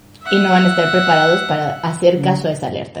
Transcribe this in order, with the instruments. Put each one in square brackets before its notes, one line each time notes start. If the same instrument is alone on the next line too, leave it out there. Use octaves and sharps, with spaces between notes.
[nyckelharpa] E5 F#5